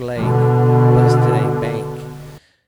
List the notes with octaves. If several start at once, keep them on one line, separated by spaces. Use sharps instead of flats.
B2 D3